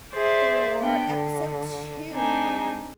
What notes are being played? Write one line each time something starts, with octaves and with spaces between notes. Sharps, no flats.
G#4 C5 D5 E5
B3 D4 G5
D3
C4 D4 D#4 G#5